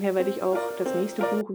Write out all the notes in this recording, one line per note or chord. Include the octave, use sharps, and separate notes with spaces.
C4
F4 A#4 D5
C4
F4 A#4 D5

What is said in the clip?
her werde ich auch das nächste Buch